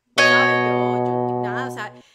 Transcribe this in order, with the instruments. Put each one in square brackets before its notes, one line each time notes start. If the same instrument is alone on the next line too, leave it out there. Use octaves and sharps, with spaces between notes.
[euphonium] B2 [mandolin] C#5 D#5